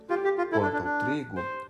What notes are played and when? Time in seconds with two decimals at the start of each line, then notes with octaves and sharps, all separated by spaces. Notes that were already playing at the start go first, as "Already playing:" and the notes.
0.09 F4 G4
0.24 G4
0.38 F4
0.52 E4 A4
0.63 D4
0.73 D4
0.84 D4
1.36 C5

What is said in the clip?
Quanto ao trigo,